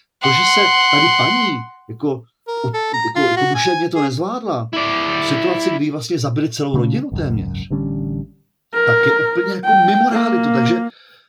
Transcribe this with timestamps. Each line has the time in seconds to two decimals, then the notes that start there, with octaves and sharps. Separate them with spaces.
0.22 F#5 C6
2.48 A#4
2.74 A4
2.94 A#5
3.16 F4
3.36 F#4
3.55 G#5
3.95 G#4
4.73 E4 D5
6.74 C#3 A3 C#4
7.12 G#1 C#2 F#2
7.70 A1 D3 G3 C#4
8.75 A#4
9.64 G5
10.12 A#3